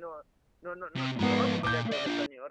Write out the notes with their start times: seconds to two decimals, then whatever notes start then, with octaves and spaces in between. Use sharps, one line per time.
0.96 C3
1.19 G#2 F3 A#3 B3
1.63 A#2 D6 G6
1.92 D5 E5
2.07 D4 F4